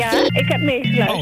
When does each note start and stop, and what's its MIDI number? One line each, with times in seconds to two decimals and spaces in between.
0.12 0.29 62
0.12 0.29 64
0.12 0.29 66
0.12 0.29 70
0.12 0.29 72
0.12 0.29 73
0.29 0.70 46
0.29 0.70 53
0.84 1.06 49
0.84 1.06 54
0.84 1.06 57